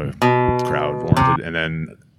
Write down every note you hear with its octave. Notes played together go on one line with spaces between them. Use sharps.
B2
C3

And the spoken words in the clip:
a crowd warranted, and then